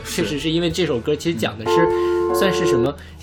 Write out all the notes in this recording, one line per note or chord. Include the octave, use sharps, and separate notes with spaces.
F4 A4
F4 C#5 F#5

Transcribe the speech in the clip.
确实是因为这首歌其实讲的是，算是什么